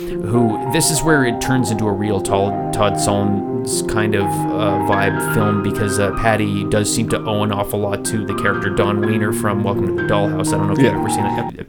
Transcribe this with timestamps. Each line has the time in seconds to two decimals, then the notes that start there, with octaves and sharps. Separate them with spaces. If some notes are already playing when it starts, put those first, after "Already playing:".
Already playing: F3
0.11 F3
0.34 C3 F5
0.50 G#5
0.59 C3
0.66 A#5
0.82 C3 F5
0.94 D#5
1.06 C3 F5
1.19 F5
1.31 C3 G5
1.43 G#5
1.55 F3 G5
1.67 D#5
1.79 F3
2.03 F3
2.27 C3 F5
2.40 G5
2.46 F5
2.51 D#3 D#5
2.63 F5
2.75 D#3 G5
2.87 F5
3.00 C3 F5
3.23 F3
3.47 C3
3.72 F3
3.95 F3
4.20 D#3 G#5
4.45 D#3
4.68 C3 G#5
4.80 A#5
4.92 D#3 G#6
5.04 G6
5.16 D#3 F6
5.28 F6
5.40 C3 D#6
5.65 C3
5.77 G6
5.89 C3 G6
6.01 D6
6.12 C3 D#6
6.37 D#3
6.60 C3
6.86 D#3
7.10 C3 D6
7.33 C3
7.58 C3
7.81 C3
8.05 F3 G6
8.29 A#2 D6
8.37 D#6
8.45 F6
8.54 F3 G6
8.79 F3
9.02 A#2 G#6
9.27 A#2
9.51 A#2
9.75 F3
9.98 D#3 G6
10.23 D#3
10.46 D#3 A#5
10.71 D#3
10.95 A#2 G5
11.06 G#5
11.19 A#2 A#5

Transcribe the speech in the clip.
Who this is where it turns into a real Todd, Todd Solondz kind of uh, vibe film because uh, Patty does seem to owe an awful lot to the character Dawn Wiener from Welcome to the Dollhouse. I don't know if Yeah. you've ever seen it.